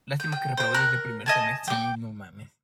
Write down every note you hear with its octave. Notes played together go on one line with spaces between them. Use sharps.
G5
G5
C5 G5
A#4 F#6
D#5 G#5 A5
G5 D6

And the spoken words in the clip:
Lástima que reprobé desde primer semestre. Sí, no mames.